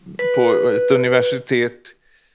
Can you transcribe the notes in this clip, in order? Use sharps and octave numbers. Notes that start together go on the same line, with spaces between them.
B4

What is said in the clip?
på ett universitet